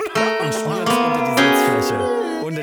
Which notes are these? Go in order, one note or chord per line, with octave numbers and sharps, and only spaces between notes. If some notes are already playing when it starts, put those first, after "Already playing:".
A3 A#4
A#3 B3
C#4 F#4 G#4 G5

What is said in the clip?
Und schmieren es unter die Sitzfläche. unter